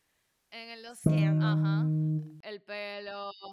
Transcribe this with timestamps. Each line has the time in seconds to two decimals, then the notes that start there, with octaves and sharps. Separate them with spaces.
1.06 D#3